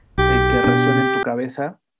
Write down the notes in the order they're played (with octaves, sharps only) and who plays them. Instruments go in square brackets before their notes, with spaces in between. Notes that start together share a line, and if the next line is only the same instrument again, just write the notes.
[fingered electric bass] B1 [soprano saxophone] G4
[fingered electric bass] B2 B3 D4